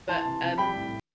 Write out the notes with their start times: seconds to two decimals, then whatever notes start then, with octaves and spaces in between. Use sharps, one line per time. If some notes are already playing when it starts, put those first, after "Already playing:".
0.09 E3 A5 C6
0.25 C3
0.42 C3
0.58 G3 G5 B5
0.76 A2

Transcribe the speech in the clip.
But um,